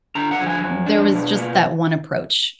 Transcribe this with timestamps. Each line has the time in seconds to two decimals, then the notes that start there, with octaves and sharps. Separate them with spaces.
0.15 D3 A#5
0.31 F#5
0.39 F3
0.46 G#5
0.62 F2
0.86 D4
1.11 B2
1.34 A#3